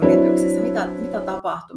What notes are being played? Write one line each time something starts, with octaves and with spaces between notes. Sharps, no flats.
F#3 C4 D4 E4 B4 C#5